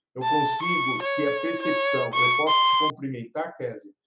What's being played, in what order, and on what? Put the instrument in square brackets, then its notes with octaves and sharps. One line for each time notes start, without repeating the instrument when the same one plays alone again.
[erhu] A5
C#6
C#5
C#5
C#6
C6